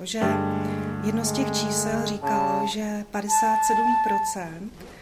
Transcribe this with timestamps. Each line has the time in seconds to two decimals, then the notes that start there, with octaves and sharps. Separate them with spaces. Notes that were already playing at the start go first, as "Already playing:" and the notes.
0.21 G2 D3 G#3 A3
1.24 G#3
2.23 C#3 A5
3.29 A5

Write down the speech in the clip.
že jedno z těch čísel říkalo, že 57%